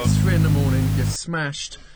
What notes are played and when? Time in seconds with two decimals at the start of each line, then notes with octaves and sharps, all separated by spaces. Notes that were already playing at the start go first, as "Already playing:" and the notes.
0.05 G#1